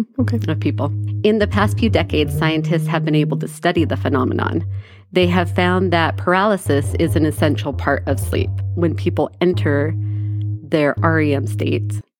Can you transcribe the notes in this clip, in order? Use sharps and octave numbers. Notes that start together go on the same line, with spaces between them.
G#2
F2
G2
G#2
F2
G2
F2
D3
D#3
G2
G2
G#2
G2
F2
G#2
G2
G#2
F2
G2
F2
G2
G#2
G#2